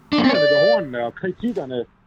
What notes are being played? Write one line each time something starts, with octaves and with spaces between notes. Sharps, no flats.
D4
A#3
C4
C#5
D5